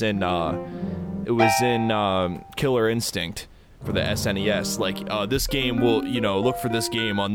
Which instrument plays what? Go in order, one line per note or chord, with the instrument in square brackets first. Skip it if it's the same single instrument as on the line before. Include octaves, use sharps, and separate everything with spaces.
[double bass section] F3
F3 C4
F2 D#3 F#3 G3
[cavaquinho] E5 G5 G#5 A#5
[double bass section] D2 G2 C3
D#3 G3
[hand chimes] C5
C4
C#4
B4
F5
F4
F#6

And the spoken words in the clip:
in, uh, it was in um, Killer Instinct for the SNES. Like, uh, this game will, you know, look for this game on